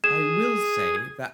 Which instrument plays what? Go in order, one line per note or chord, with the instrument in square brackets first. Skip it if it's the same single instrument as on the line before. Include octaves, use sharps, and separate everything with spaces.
[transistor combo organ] G#4 [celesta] E7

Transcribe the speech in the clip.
I will say that